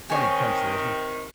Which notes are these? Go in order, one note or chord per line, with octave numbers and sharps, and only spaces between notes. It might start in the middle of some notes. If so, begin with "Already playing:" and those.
C3 D#3 C#5 G#5